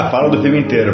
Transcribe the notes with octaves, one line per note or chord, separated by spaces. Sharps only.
G#2 D#3 G#3 C#4 A#4
G#4